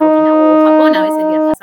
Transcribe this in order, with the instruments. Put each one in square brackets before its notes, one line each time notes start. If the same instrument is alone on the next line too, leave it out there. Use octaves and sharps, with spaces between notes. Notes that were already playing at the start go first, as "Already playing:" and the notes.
Already playing: [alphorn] D#4
D#4